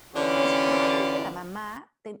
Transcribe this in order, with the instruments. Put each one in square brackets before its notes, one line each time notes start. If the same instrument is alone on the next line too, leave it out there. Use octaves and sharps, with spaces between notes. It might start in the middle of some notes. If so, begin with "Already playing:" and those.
[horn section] D3 E3 C#4 D4 F4 G4